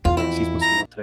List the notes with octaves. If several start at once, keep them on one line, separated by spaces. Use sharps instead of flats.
E2 F4
F2 E4
A#5